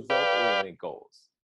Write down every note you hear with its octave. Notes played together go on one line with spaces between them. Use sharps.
B4 D5 F5 G5